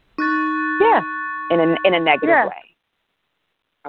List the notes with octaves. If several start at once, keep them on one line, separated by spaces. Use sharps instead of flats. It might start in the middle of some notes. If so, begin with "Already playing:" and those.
D#4 C#6 F#6 A6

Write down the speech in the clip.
Yes. In a in a negative yes. way.